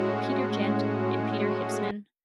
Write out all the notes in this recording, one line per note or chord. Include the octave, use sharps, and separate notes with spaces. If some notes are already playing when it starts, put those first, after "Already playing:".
Already playing: A2 G#3 C#4 F#4